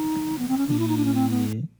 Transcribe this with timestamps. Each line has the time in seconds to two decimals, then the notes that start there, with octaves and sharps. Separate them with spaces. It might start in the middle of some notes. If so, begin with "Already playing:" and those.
Already playing: D#4
0.38 B3
0.48 C4
0.57 C#4
0.67 D4
0.79 E4
0.88 D#4
0.97 D4
1.05 C#4
1.14 C4
1.30 B3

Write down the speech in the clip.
E